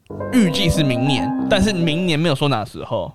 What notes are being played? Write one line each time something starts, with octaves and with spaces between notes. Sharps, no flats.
G1
C5
C4 B4
B4
G2
D5
C4 D#5
D#5
C4 G5
G#5
C4 G#5
C2
B2
D4